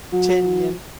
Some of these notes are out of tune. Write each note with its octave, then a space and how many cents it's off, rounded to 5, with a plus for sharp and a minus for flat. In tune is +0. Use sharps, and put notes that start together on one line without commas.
F#3 -35